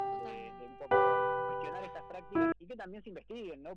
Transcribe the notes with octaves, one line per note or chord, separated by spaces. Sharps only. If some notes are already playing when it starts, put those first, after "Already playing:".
Already playing: G4
G4 B4
E4